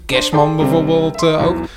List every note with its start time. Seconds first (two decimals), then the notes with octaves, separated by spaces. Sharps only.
0.12 D4 C5
0.32 G#4 A4 D5 G5 C6
0.60 C3 G3 C4 D4
1.15 E5 C6
1.39 B1 E2 E3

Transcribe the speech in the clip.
Kesman bijvoorbeeld ook.